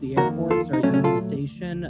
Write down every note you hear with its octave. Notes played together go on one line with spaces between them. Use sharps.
F2 D#3 A#3 F#4 A#4
F4 A4
D#4
A#2 F#3 A3 C#4
C#4
F4 A4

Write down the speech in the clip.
the airports or at Union Station